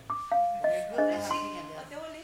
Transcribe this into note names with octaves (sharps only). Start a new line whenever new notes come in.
D6
F5
D#5
D4 G#4 C5 D#5
C6